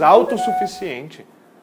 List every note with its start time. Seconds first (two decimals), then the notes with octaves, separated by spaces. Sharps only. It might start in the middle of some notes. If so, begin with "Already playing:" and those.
0.16 F4
0.26 C#5
0.37 F#5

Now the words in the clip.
autossuficiente,